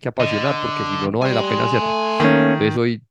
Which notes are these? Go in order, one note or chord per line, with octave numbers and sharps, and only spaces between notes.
D3 D#5
G3 G#5 C6
A3
D#3 A#3 C#4